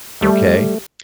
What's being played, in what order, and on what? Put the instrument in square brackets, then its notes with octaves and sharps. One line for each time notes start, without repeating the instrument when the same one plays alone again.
[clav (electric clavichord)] G3 [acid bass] A3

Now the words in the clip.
Okay.